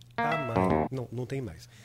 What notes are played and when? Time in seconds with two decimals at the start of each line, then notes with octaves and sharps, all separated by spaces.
0.18 A#3
0.32 E5
0.56 F#2
0.70 D#2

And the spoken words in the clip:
Não, não tem mais.